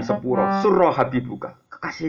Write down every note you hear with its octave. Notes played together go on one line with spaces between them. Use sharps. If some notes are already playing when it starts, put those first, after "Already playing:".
G#3
G3